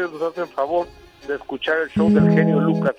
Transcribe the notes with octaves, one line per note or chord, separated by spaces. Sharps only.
G#3
G#3
E3